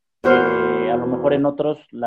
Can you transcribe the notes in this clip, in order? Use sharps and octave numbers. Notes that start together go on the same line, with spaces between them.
E2 F#4 C5 F6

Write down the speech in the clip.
eh, a lo mejor en otros,